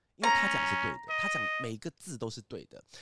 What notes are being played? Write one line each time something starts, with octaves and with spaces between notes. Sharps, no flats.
C#4 A#5
D#5